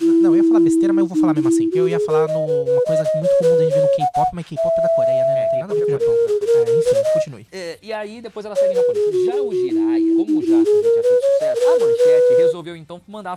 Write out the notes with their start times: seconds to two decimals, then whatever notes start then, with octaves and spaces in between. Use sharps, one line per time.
0.01 E4
1.14 D#4
1.36 D#4
1.43 E4
1.72 F#4
1.90 G#4
2.09 A#4
2.28 D#5
2.47 B4
2.66 B4
2.86 D#5
3.05 D#5
3.23 C#5
3.42 B4
3.70 C#5
4.00 F#5
4.14 F#5
4.57 E5
5.70 G#4
6.00 A#4
6.28 G#4
6.41 G#4
6.47 A#4
6.66 A#4
6.85 B4
6.94 C#5
7.04 D#5
8.56 C#5
8.74 B4
8.94 G#4
9.13 F#4
9.32 G#4
9.51 F#4
9.70 E4
10.27 D#4
10.41 F#4
10.46 E4
10.65 G#4
10.84 A#4
11.03 B4
11.22 C#5
11.41 D#5
11.55 A#4
11.60 B4
11.80 A#4
11.98 B4